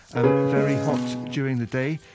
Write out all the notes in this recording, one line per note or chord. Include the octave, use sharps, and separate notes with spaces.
A#4
C#3 G#4 B4
G#3
B2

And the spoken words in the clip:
Um, very hot during the day